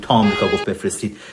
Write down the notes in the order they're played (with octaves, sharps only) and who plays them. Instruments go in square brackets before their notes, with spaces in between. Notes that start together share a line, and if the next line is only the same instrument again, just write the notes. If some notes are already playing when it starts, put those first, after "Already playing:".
[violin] G#4